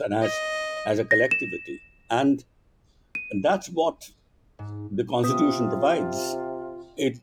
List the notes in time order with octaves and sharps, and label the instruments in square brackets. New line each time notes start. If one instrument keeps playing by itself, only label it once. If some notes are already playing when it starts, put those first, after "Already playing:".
[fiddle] D#5
[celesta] A#6
E7
D#7
[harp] G#2
[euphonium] C3 [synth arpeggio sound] B3 [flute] F4 [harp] D#6 B6 E7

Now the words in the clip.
and as, as a collectivity. And, and that's what the Constitution provides. It